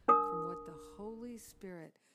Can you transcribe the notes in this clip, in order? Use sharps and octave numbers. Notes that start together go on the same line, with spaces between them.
D4 A#4 D#6